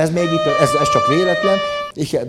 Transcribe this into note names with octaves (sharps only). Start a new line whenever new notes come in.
D#5
D5
D#5
D5